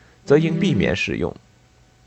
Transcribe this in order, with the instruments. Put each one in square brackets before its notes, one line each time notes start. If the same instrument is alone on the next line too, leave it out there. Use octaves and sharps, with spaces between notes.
[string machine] E3 G3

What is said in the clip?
则应避免使用。